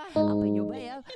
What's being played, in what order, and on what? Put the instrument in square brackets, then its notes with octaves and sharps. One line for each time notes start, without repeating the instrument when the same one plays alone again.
[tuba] G#2 [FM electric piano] D#4